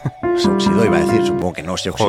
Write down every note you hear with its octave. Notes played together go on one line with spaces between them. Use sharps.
F4
G3
G3
F4
F4